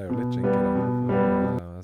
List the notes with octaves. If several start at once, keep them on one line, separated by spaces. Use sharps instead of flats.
B2
G3 B3
B2
G3 B3
B2